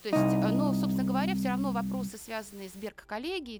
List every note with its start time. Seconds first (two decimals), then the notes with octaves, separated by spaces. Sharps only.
0.13 C2 D#4